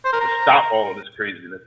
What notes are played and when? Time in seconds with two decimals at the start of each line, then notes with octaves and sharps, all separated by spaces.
0.05 C5
0.13 A#4
0.21 A#5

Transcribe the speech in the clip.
to stop all of this craziness.